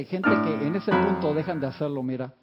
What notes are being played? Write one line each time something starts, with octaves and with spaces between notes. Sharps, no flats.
A2 D4 F6
F2 F#3 B5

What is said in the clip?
Hay gente que en ese punto dejan de hacerlo, mira.